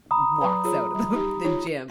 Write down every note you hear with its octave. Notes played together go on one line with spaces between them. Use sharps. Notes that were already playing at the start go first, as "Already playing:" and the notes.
A#5 B5 D#6
F#3 B4
F4 G#4 C#5
G3
D#4 G4
D#4 F4 C#5